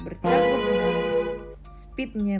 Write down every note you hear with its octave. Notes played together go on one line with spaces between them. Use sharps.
F3 G#3 A#3 F4 B4